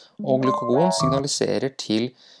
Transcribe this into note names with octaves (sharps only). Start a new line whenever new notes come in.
G#3
D5 C6
C#5 E5 F#5 G#5 A#5
C2 F2 D#3 E5 C#6 D6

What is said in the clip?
og glukagon signaliserer til